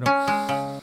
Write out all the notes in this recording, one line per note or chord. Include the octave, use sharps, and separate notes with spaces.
C#4
G#3
C#3